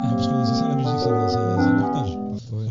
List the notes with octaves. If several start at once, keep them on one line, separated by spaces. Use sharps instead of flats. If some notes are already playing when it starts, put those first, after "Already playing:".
Already playing: F#3 A#3 C4
C3
G#3
C2
D#3
D3 B3
F#2
B3
F#2
B3
F3
E3 C4 D4
G2
B3 C#4
G2
B3
G#3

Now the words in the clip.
Ah, parce que c'est ça la musique, c'est le, Voilà. partage. Ouais.